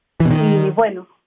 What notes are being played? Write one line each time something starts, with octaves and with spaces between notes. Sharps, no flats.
E3
B2
D#3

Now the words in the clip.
Y bueno,